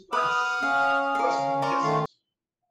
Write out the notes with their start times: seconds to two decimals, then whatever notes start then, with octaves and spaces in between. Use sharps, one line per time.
0.13 B4 F#5 D#6 F6
0.63 C#4 F5
1.15 A#4 F5
1.62 A#4 D5 C6 C#6
1.83 D#3 A3 F4